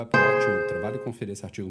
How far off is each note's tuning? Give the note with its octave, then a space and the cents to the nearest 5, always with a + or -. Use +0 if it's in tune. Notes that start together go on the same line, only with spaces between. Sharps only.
G#4 +0 C5 +0